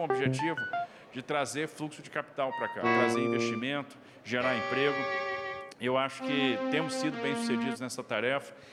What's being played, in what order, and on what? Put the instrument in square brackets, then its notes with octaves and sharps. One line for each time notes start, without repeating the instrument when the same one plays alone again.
[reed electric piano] G4
C3
A5
F#6
F5
[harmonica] A#5
[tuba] A#2 [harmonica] F#3 E4 F#4
[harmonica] D6
[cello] G4 C#5
[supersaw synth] C4
A#3